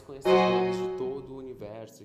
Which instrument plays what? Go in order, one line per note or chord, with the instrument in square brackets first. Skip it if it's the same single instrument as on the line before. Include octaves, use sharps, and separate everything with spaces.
[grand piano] F#3 [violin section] F#4 C5 D#5 G#5